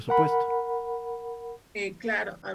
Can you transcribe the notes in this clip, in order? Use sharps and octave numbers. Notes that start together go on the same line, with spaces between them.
A#4 F#5 B5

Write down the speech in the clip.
supuesto. Eh, claro, a